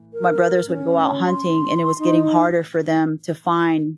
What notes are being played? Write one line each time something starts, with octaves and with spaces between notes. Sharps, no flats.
A#4
C#4
C6
D#4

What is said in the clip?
My brothers would go out hunting, and it was getting harder for them to find